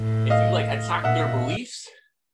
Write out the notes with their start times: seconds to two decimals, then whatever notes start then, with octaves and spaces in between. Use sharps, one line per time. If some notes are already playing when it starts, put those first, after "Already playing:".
Already playing: A2
0.30 D#5 F5
1.04 A#2 E5 F#5